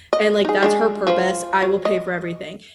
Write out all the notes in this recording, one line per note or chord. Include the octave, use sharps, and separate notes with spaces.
D#5
D#4 G#4
G#3 D4 G#4
F3 C5
F#3
D#5